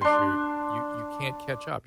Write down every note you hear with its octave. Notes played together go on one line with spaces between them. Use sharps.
D4 C6